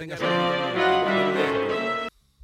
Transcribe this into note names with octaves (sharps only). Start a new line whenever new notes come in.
F3 C4 D5
F#3 E4 F4 D#5 F#5
G3 D4 F#4 E5
D#3 C#4 A4 C5
A#3 E5